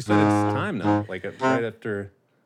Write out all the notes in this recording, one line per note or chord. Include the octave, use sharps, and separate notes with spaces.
G#2
G#2
C3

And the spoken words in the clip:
said it's time now, like uh, right after